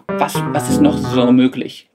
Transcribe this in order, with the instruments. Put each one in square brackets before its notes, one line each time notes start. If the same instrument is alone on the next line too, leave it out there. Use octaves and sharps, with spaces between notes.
[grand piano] G3
D#3
C3
B2
[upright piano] F2 D3 G#3 B3
[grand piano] B2
C3